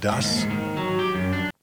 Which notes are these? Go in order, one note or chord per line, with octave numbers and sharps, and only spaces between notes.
G#2
D#2
G#2
D#3
F#3
G4
F#2
D4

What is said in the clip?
dass,